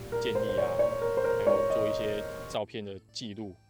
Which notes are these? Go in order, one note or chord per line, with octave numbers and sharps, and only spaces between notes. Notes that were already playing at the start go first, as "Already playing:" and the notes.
Already playing: A#2 G3
A#4
C5
C5
C#5
C#5
A#4
C5
A#4
C#5
D#5